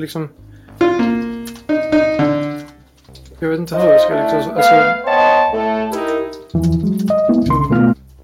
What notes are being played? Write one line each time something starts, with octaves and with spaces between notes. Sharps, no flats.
F4
A#3
D#4
D#4
D3
D#4 F4 C5 D#5
A3 D4 E4 E5
A3 B3 B4 F5
B3 C5 C#5 D#5 G5 A5
A2 A3 A4
D#4 E4 G4 A#4
E2 E3 F3
F#3 G#3
D#5
G#3 A#3 B3 E4
C2 C#3 C6
B2 A3 B3 F4 F6